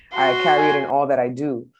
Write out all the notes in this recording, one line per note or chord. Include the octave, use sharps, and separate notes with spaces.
F#4 C6
G#5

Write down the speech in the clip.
I carry it in all that I do.